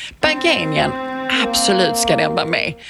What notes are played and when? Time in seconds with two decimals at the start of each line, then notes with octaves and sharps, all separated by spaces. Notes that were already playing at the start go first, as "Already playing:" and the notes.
0.22 C4
1.36 A#3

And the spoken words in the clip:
Bergenian, absolut ska den vara med.